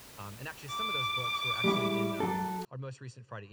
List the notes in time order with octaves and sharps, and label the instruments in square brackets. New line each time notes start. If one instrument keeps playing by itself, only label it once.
[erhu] D6
[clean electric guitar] G3 G#3 E4
F#3 A4